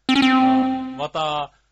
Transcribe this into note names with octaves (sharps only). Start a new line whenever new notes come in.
C4
C#4
C4